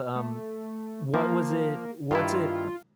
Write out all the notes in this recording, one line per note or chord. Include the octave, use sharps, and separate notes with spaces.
A3
F3 A#3
G2 D#3 E4 F4